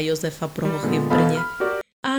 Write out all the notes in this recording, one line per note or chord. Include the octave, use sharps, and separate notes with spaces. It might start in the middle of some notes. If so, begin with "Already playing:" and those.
G3
A#2 D3 G#3 B3
E2 B2 A4 D#5 F5 B5
B5 F6
F#4 G4 A#4 D5